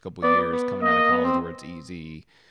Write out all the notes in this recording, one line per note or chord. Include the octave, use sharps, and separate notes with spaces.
B3 D5
B3
B3
A#3 D#5
B3
C4